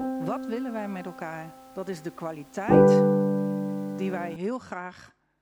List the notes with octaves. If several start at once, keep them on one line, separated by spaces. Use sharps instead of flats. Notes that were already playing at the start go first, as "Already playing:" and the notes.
Already playing: C4
D3 G3 D4 G4 B4